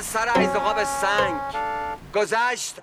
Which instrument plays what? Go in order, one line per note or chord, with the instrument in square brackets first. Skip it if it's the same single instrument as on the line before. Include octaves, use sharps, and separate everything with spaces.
[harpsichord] F#3 C4 [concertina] C#4
[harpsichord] C5
[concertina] D4 A4 F5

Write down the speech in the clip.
سر ایزقا به سنگ. گذشت